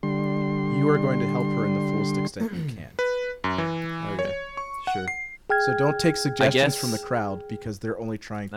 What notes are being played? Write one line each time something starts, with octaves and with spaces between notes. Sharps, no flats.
D3 G3 C6
B4
F#2
E3
C#5
C#6
F#5
C7
G#4 G5 F6 G#6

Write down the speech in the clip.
You are going to help her in the fullest extent you can. Okay, sure. So don't take suggestions guess- from the crowd because they're only trying to.